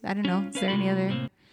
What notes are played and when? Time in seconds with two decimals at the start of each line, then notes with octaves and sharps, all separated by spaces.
0.25 C#4 F4
0.55 C#4 B4 F5
0.68 C3 G#3 F4 F#4 A4 B5
1.08 A2 C3 A#3 C4